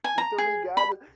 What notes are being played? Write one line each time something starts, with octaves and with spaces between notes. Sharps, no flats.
G#5
A#5
G#4
B5